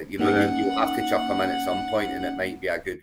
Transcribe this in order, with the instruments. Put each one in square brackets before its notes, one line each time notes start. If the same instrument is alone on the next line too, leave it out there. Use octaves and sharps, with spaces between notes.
[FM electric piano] A#3 D#4 [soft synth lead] C#4 [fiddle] F#5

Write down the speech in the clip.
You know, yeah. you, will have to chuck him in at some point, and it might be a good